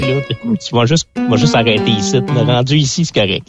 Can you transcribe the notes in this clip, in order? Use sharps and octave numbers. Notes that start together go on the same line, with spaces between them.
C#5
B3
A#3
G3
D3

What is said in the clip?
là, tu vas juste, vas juste arrêter ici. Là. Rendu ici, c'est correct.